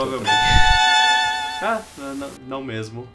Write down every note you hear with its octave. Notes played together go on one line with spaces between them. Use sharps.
F#5 A5 A6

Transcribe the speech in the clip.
Provavelmente. Ah, não, não, mesmo.